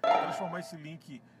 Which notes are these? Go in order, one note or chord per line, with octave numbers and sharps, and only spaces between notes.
E5 F5 G5 A#5